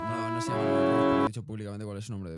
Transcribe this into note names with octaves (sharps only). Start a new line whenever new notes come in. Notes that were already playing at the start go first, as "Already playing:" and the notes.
Already playing: E4
C#3 F#3 C#4 E4